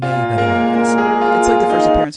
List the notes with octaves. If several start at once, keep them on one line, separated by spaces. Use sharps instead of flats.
A#2 F4
G#3 A#3 A#4
A#2 A#3 A#4
G#3 G#4
G#3
F4
A#2 F4
D#4
G#3